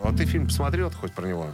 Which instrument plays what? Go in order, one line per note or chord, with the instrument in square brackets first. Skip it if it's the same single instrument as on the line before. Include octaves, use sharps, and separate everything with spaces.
[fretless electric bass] E2 B2 F#3 A3